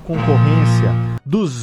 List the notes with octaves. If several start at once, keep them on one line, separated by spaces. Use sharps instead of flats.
A#2 F3